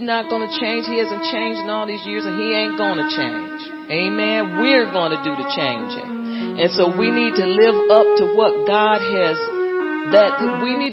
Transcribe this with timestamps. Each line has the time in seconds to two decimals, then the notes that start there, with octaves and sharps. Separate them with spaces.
0.22 E4
0.53 D#4
0.84 E4
2.09 D#4
3.94 D#4
4.55 D#4
4.87 C#4
5.79 B3
6.10 A#3
6.41 F#3
6.72 F#3
7.03 D#4
7.34 F#4
7.65 G#4
8.26 G#4
8.88 A#4
9.50 F#4
9.80 D#4
10.11 C#4
10.43 B3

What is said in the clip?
not going to change. He hasn't changed in all these years and he ain't going to change. Amen. We're going to do the changing. And so we need to live up to what God has, that we need